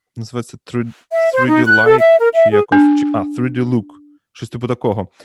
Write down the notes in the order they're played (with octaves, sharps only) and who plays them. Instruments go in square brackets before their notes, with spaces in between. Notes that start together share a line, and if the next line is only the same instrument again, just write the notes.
[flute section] E5
C5
D#4
F#6
A4
E5
A#4
E5
G#4
[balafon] D4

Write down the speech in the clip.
називається 3D-like, чи якось, чи, а, 3D-look, щось типу такого.